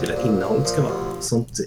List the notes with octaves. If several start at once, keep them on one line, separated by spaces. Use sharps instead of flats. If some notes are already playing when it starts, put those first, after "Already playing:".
Already playing: C2 C5
D5
A#2 C5
A#4
A#2 C5
F3 A#4
D2 G4